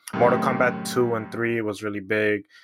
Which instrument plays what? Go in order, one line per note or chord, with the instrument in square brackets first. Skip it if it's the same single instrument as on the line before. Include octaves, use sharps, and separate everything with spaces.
[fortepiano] F#2 A2 C3 D#3